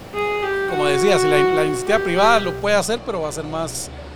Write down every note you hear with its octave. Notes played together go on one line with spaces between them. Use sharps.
G#4
G4
F#4
G4
G4